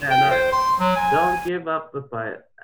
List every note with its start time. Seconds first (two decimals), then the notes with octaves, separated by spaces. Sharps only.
0.11 G5
0.30 C5
0.52 C6
0.79 F#3
0.96 G#5